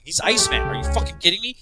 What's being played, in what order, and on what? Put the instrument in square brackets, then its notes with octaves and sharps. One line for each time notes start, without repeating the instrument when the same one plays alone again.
[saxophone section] G#2 C#3 A3
A3 G4
[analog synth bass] A#1
C#3
[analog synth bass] C#2 [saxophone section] C#4